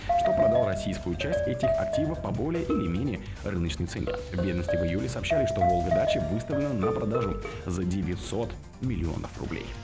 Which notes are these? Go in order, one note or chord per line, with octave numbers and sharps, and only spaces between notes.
F5
E5
E5
D#5
C#5
D5
E5
D#5
B4
A#4
B4
C5
D5
E5
F5
E5
D#5
D5
A4
A#4
G#4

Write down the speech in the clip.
что продал российскую часть этих активов по более или менее рыночной цене. Ведомости в июле сообщали, что «Волга-дача» выставлена на продажу за 900 миллионов рублей.